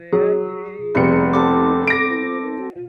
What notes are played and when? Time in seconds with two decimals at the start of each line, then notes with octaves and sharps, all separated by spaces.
0.13 F#3 G#4
0.95 F1 C3 G3 B3 C#7
1.33 C4 A4 C5 D6
1.87 A#6 D7